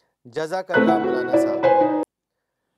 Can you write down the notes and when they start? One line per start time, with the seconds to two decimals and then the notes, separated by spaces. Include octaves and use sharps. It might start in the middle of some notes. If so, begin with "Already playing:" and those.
0.74 A3 C4 B4 F#6
0.87 E4 F#5
1.04 F#4
1.33 E4 D5
1.63 B4 C5 G#5
1.81 D#4